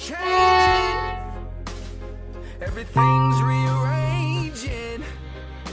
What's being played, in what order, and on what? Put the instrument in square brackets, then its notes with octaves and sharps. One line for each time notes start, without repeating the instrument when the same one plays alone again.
[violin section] F#4 A4
[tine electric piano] C3 A#5 D6